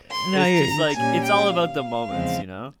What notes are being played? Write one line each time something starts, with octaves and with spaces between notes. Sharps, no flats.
C6
A#5
A#2 G3 C#4 G#5
G5
F5
E2 C#3 F3 G#3 C4